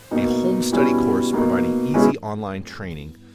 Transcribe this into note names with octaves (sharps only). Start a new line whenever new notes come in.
B2 A#3 D#4
B2 G3 C#4 E4
B2 A#3 D#4
B2 G#3 C#4 E4